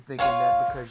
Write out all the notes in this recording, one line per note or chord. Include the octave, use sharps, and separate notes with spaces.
F4 F#4 C#5 F5